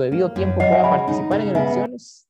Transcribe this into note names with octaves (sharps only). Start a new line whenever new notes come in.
A#3
F#2
F#3 D#5 F#5
E5 G#5
C#3 G#5 B5
D#4
C#3
B3 E5 G#5